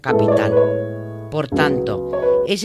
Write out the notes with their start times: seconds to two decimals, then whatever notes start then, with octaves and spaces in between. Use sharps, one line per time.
0.08 A2 G#3 B3 A4
0.28 D5
0.32 C#5
0.52 B4
0.57 C#5
1.52 C#2 C#3 F#3 B3
2.13 C#5
2.22 B4